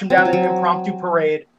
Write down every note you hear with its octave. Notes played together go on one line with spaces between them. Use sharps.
C4
F#3
F4
F#3